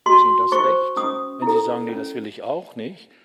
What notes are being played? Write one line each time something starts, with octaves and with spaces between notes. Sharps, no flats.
F#4 C6
C5 C#6
C#4 D#6
E4
A4
C#4